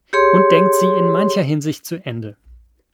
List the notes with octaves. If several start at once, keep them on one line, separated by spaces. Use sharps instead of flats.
G4 G#4 C#5 C6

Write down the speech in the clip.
und denkt sie in mancher Hinsicht zu Ende.